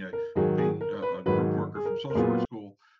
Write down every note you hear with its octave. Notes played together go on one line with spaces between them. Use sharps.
A#4
G#2 D#3 F#3 G#4
G#4
A#4
B4
G#2 D#3 F#3 B4
G#4
A#4
A#4
A#2 F#3 B3 F4 G#4